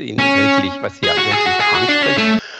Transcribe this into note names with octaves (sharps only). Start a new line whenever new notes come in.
C#4
G#4
F#4
G#4
F#4
G#4
F#4
D4
C#4
A3